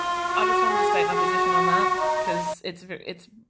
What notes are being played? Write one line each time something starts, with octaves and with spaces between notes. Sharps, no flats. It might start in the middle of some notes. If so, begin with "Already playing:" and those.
Already playing: F4
F#4
G#4
F#4
D#4